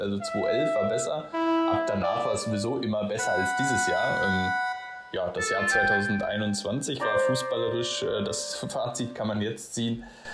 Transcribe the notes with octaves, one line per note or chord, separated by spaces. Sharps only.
E5
E4
D5
F#5 B5
A4
F4
G5
C5 D5 A#5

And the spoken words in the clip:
Also 2011 war besser. Ab danach war es sowieso immer besser als dieses Jahr. Ähm, ja, das Jahr 2021 war fußballerisch, äh, das Fazit kann man jetzt ziehen.